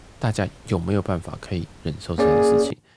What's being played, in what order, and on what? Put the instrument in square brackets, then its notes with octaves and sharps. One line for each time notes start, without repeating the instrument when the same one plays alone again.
[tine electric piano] A#3 C#4 D5 [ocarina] G#4